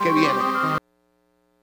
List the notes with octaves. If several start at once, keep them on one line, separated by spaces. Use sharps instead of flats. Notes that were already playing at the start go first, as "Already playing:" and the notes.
Already playing: G3 C6
C#6
C4
D6
C4 D#6
F6
D#3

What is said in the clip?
que vienen.